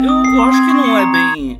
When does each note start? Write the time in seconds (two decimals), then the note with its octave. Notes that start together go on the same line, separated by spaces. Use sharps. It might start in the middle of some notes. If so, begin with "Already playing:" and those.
Already playing: C4
0.09 D#6
0.25 C7
0.39 C6
0.54 G#6
0.70 C#6
0.84 C#7
0.99 A#5
1.14 G#6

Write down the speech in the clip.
É, eu, eu acho que não é bem.